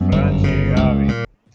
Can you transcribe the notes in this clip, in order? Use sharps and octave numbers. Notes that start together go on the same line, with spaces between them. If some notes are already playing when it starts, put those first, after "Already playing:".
Already playing: F#2 G3 B3
G1
C#3
C#2
A#2